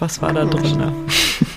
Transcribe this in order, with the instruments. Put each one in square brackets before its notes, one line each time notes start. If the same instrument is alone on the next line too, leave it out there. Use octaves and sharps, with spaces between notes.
[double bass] D3 E4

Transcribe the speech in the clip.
Was war da drin? Ne?